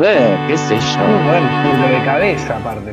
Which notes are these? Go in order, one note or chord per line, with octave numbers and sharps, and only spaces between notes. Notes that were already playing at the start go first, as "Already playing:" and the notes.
D3 B3 F#4 A4